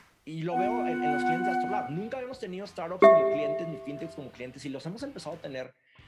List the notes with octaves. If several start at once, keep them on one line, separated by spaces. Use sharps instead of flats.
B3 F4 F#5
G4 E5